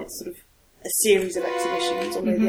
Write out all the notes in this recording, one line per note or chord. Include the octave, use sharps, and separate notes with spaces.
F4 F#4 B4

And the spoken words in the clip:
It's sort of a series of exhibitions, although the mm-hmm.